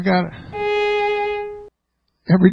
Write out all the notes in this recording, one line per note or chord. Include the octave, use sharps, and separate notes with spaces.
G#4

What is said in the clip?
got every